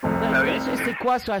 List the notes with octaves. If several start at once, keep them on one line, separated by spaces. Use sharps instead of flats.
C2 F2 A3 C4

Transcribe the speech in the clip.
Bah oui. c'est- quoi ça?